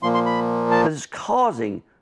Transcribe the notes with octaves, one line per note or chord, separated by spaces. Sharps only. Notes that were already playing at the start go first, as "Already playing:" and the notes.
A#2 F3 A#3 C6
C6
B5
A5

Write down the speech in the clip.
that is causing